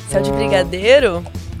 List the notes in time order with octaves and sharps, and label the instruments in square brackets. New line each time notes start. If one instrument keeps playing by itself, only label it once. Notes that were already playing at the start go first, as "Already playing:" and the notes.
[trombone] C#3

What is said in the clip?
Céu de brigadeiro?